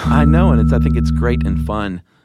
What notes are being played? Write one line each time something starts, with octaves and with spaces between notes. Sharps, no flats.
C#2 D#3 A#3 E6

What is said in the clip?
I know, and it's I think it's great and fun